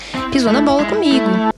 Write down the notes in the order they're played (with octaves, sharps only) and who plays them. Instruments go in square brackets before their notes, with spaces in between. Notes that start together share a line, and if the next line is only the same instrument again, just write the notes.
[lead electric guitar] C4 [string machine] E4
[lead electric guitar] A3
G#3
A3